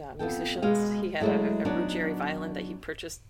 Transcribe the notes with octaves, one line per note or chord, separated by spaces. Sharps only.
F2 B3 A4 G5
B2 G#3 F5
F#3 G#3 A3 E4
F#3 B3 D4 D#4